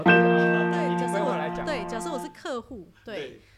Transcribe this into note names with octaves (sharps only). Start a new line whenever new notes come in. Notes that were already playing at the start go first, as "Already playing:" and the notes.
F3 A#3 G6 E7